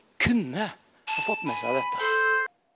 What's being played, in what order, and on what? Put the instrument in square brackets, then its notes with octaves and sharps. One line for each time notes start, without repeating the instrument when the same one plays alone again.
[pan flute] A5
[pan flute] G#5 [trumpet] B5
[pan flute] A4 [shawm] C5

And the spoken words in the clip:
kunne ha fått med seg dette.